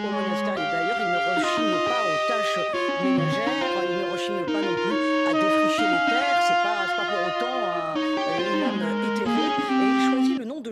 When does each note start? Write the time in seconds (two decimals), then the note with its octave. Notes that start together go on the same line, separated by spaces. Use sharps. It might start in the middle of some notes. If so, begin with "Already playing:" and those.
Already playing: G#3
0.13 C#5
0.57 G4 F5
1.00 F5
1.37 D#4
1.43 F4 D#5
1.58 D#4
1.73 F4
1.87 G4
2.74 F4 C#5
2.88 C#4
3.03 C4
3.18 D#3 C#5
3.32 C#4
3.46 D#4
3.61 F4 C5
4.04 C5
4.48 D#4 A#4
4.62 F4
4.77 F4
4.91 D#4 C#5
5.34 D#5
5.79 D#4 F5
5.93 C#4
6.07 D#4
6.21 F4 F5
6.65 F5
7.09 D#5
7.52 D#5
7.95 D#4 C#5
8.17 G4
8.39 F4 C5
8.53 D#4
8.68 G#3
8.83 A#4
9.26 A#3 G#4
9.37 D#4
9.47 C#4
9.58 C#4
9.69 C4 G4